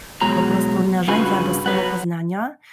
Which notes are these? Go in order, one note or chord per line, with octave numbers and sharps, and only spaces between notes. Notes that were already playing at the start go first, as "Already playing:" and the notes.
B2 F#3 G#3 A#5
G2 C#3 F4 F#4 B4 G#5
F#3 B4 F#5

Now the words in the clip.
po prostu narzędzia do samopoznania,